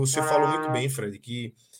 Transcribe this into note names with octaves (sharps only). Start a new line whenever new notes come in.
D#3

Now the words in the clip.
Você falou muito bem, Fred, que